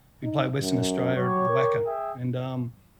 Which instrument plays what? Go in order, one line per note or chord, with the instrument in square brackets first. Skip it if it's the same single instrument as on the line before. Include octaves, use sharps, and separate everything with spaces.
[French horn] D#4
F#2
[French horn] F#3 [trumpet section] G4 C#5
[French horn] A#4
[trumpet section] G#4 E5 G5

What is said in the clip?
we played Western Australia at the WACA, and um,